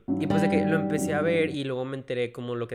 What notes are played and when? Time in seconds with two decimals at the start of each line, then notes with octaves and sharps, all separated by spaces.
0.08 G2 D#3 F#3
0.30 G3
0.53 G2 D#3 F#3
0.97 G2 D#3 F#3